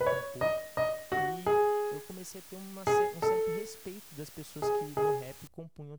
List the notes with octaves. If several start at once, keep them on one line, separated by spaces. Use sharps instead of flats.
B4
C#5
D#5
D#5
F#4
G#4
G#4
A4
G#4
G#4